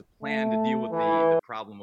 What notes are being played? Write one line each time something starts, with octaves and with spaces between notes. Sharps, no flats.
A3
E3